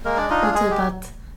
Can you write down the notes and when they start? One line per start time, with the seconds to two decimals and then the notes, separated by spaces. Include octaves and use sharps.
0.05 G#3 A#3 A#4
0.17 D4 D5
0.30 D4 D#4 F4 D#5
0.42 G#4
0.54 G#3 G#4
0.71 G4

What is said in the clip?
Och typ att